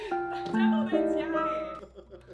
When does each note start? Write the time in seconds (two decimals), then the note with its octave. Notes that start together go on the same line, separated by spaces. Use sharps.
0.11 F4 G5 F6
0.54 A3 A5 G6
0.92 D#4 E4 G4 D5 D#5 F5
1.34 D#5 D#6 E6